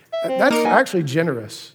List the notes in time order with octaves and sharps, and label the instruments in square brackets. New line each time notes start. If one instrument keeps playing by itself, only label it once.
[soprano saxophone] E5
C4
[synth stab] A#3 A#4 [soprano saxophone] D#4
[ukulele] B4 G#5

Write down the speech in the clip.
That's actually generous.